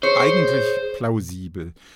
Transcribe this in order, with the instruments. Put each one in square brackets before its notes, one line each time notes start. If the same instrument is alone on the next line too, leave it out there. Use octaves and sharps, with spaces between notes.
[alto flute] G#4 [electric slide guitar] C5 [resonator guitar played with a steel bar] C#5